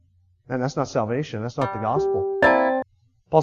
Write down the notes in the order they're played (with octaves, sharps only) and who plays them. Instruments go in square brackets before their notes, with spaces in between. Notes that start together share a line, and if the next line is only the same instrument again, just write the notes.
[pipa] G3
[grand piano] G4
[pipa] A#3 E4 [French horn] C4 [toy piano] D5 A5 [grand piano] A6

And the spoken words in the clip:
And that's not salvation. That's not the gospel. Paul